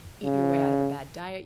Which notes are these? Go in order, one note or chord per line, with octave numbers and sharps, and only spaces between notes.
C#3